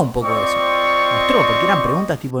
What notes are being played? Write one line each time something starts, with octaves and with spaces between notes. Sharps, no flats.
C4 F4 D5 D#5 C#6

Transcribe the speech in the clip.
un poco de eso. Mostró, porque eran preguntas tipo,